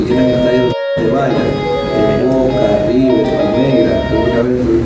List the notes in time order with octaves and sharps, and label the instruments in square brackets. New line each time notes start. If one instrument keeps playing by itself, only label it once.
[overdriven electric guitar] A#4 [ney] D#5
[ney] C#5
[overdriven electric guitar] G#4
[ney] B4
C#5
E5
[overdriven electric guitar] G#4 [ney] D#5
[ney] E5
[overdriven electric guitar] A#4 [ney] D#5
[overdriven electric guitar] G4
G#4
A#4
[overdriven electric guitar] A#4 [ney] D#5
[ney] E5
D#5